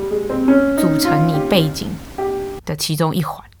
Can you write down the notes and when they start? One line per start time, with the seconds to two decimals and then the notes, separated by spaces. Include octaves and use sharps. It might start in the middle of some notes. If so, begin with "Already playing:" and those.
Already playing: G3
0.11 G#3
0.30 C4
0.48 C#4
0.77 D#4
1.05 F4
1.34 G4
2.18 G4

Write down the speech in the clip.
组成你背景的其中一环，